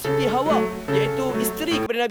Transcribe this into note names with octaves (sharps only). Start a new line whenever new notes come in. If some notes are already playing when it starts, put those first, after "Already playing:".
C#3 A4
F#3 A3
C#3 A4
F#3
A3
A2